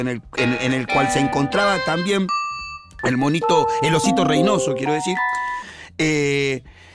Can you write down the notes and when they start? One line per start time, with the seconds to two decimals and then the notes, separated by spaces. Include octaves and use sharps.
0.38 A#4 D#5 G#5
0.89 B3 D5 G5
1.53 C5 C6
2.29 D6
2.99 A6
3.42 A#4 A5 E6
4.04 C4 F5
4.36 G4 C5
4.86 F#5 A#5
5.15 B5 A6 B6